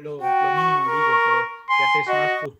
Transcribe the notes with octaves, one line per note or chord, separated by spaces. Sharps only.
F#4 G5
C#6
A#4
G#5 C6
F#4 D#5